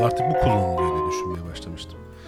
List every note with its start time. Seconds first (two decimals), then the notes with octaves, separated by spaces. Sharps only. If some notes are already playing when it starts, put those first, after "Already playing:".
Already playing: F#4 C5 F5
0.20 F#5
0.34 C5
0.49 A#5
0.78 F#4 C6